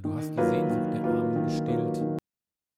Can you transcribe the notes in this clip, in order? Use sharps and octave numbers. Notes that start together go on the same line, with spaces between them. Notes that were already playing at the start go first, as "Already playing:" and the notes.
D#3
F#3 A#3 F4 B4
D#3
F#3 A#3 F4 B4
D#3
F#3 A#3 F4 B4
D#3